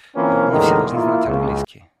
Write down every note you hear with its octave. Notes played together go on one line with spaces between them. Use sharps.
E3 A#3 C4 C#4 F4 B4
E2 A2 D3 D#3 G#3 A#4
A#3 E4 F4
C#2